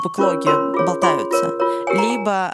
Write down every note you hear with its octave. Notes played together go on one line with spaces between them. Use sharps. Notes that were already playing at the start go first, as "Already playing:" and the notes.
Already playing: C#6
C#4 F4 A#4 C#5
C#4 F4 A#4 C#5 C6
F4 G#4 C#5
F4 G#4 C#5 C6
F4 A#4 C#5
F4 A#4 C#5
G4 A#4 C#5 G#5
A#5
G#5